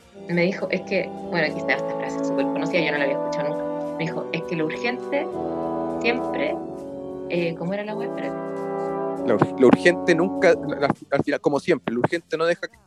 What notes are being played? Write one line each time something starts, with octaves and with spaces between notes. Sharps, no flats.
F#2 E3 G3
E3 A3 C#4
E3 B3 D4
B2 G3 B3 F#4 B4
E2 D3 G3 B3 E4
D2 C#3 F#3 C#4 F#4
E3 G3 C#4 E4 G4
F#2 D3 F#3 C#4
E2 B2 A3 C#4 E4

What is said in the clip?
me dijo, es que, bueno, aquí está esta frase súper conocida, yo no la había escuchado nunca. Me dijo, es que lo urgente siempre, eh, ¿cómo era la web? Espérate. Lo, ur- lo urgente nunca, la- al final, como siempre, lo urgente no deja,